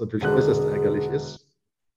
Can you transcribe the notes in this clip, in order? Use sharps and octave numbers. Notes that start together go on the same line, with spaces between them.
E1 D3 G#4 F#6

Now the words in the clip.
natürlich äußerst ärgerlich ist.